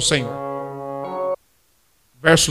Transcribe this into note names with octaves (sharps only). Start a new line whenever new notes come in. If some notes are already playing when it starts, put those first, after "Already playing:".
Already playing: B4
C#3
C#3
F#3 C#5